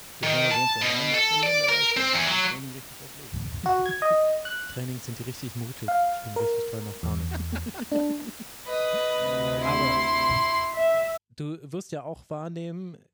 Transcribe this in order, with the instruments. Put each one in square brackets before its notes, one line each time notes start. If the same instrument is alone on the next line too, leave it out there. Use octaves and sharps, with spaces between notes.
[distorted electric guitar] D#3
A5
B2
A4
D5
A#4
C4
E2
F#3
[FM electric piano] F#4
G#6
D#5
F#6
F5
A#4
E2
D4
[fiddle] B4 D#5
[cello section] D2 C3
[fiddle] E4 C6
[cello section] E5